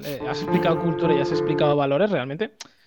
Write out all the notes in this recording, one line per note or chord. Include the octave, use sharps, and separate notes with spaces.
D3
F3
F3
F3
D3